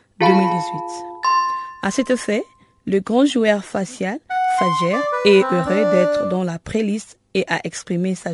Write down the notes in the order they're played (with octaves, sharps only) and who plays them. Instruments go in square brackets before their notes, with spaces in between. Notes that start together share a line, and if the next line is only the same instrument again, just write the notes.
[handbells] F4 G#4 F5 A5 B5
C6 A6
[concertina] F#5
C6
D5
B4
C4
D4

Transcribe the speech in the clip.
2018. À cet effet, le grand joueur facial, Fadjer, est heureux d'être dans la préliste et a exprimé sa